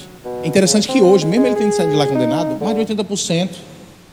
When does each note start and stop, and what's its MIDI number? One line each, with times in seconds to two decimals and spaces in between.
0.25 0.57 47
0.65 0.79 49
0.89 1.17 60
1.21 1.35 56
1.37 1.54 56
1.56 2.12 68
2.15 2.54 63
2.61 2.82 50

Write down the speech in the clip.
É interessante que hoje, mesmo ele tendo saído de lá condenado, mais de 80%